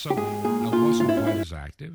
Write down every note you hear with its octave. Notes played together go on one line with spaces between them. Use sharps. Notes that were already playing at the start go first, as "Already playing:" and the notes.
G4
G#2 G#4
A#2 G#4
A#2 F4
G#2 F4
E4
C#4
E4